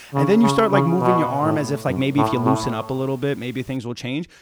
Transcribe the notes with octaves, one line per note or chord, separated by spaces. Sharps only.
C#3
C#3
C#3
B2
A2
F#2
A2
A2